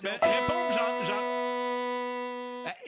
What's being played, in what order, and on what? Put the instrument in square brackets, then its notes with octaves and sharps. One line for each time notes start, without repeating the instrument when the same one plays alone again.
[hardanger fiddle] B3 [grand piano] E5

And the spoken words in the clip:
Ben, réponds, j'en euh,